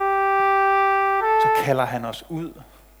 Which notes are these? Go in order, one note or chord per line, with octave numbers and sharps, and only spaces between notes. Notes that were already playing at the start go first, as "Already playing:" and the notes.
Already playing: G4
A4